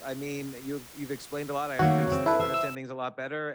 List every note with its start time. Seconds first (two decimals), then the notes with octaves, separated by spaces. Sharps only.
1.79 D#3 A3 A#3 F#4 C#5
2.07 C#3 C4
2.26 D4 E4 G#4 A4 B4
2.39 C5 E5
2.54 E6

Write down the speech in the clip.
I mean, you you've explained a lot. I things understand things a lot better.